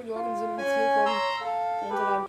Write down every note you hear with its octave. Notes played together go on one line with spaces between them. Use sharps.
F4
C#4 C#5 G#5
A#5 C6 E6
A4 F5
G4 B4